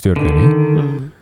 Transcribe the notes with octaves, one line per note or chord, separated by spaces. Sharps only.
D3 D#3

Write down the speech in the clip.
stjórninni mm.